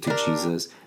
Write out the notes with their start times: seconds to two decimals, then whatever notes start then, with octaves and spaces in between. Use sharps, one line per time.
0.04 G4
0.07 D4
0.10 A#4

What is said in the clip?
to Jesus,